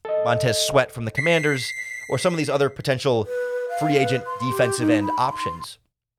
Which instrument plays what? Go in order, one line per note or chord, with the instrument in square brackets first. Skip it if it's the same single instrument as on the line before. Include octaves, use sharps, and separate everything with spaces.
[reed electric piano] A4 D#5
[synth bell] B6 C7
[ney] B4
F5
B4
C6
G4
D#4
B5
C6